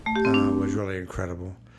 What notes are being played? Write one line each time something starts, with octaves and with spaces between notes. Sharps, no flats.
A3
G4
C4
D4